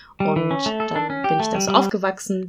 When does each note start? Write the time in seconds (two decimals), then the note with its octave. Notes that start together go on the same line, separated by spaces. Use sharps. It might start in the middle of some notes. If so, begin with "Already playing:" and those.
0.20 G3
0.36 E3
0.51 C#4
0.66 A3
0.80 A4
0.95 D4
1.10 C#4
1.24 G4
1.40 A3
1.55 G3
1.68 G3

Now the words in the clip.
und dann bin ich da so aufgewachsen.